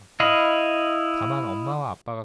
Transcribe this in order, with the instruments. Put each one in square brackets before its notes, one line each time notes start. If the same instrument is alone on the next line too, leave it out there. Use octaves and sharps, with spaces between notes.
[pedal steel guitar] E4 D#5 F5 B5